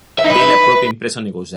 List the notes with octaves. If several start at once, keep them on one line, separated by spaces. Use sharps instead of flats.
E5
D#4
B4